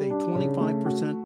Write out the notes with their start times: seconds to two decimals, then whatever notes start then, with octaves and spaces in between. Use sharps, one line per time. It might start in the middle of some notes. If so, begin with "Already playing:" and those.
Already playing: G3
0.10 D4
0.35 C#3
0.60 A3
0.86 F#4